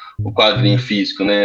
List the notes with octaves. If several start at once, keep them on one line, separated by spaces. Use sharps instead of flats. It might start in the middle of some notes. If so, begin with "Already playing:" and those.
G#2
B2